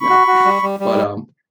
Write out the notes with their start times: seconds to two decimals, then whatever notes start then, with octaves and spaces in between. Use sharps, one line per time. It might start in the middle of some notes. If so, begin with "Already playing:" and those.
Already playing: B5 C#6
0.10 F#4
0.27 F#4
0.45 G3
0.62 G3
0.80 G3